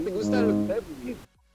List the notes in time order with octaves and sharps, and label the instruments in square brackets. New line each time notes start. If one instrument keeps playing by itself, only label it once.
[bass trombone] G#2